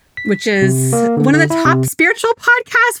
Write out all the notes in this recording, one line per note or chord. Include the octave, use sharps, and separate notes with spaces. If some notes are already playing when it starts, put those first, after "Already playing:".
B6
C3
A#3
D3
D3
E4
C3